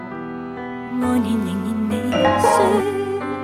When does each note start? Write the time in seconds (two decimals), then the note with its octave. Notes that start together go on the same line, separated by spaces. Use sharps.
2.12 G#2 F3 D4 E5 F7
2.25 G#5 C6 A#6
2.44 A#4 C#5 D#5 G#5 B5 C6
2.62 A3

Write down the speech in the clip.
愛念仍然未說，